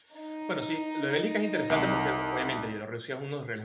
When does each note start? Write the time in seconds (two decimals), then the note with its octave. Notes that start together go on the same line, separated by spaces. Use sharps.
0.16 D#4
1.70 C2